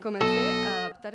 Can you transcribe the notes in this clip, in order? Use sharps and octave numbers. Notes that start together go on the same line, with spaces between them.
B1 B2 A4 D#5